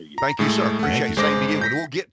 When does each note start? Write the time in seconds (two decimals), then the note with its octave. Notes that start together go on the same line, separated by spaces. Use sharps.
0.18 A#5
0.39 A2 G#3 A3
0.79 A3 F#5
1.16 G1 G#3 C5 D6 A#6
1.61 G6 A#6 B6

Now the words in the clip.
Year. Thank you, sir. Appreciate you. Same to you. And we'll get